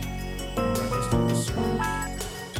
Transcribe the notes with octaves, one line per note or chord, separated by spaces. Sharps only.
G#2 A#3 C5 E6
A#2 B4 D#6 E6
A#2 E3 C#4 A#4 D5
A3 A#3 F#4 G#4 A#4
A5 B5 E6 G#6